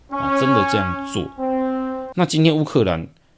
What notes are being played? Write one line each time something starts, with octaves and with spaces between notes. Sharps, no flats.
C#4
C4